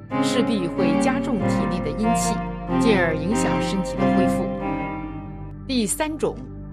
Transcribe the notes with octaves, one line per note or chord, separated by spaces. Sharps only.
C#3 G#3 C4
C#3 G3 A#3 C#4 G4
A#2 G3 C4 F4
F3 A#3 F4
C3 F3 C4 G4
F3 C4 D#4 G4
C3 G3 C4 F4
D#3 G3 C#4